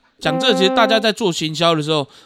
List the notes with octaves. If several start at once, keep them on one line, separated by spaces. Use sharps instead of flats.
C4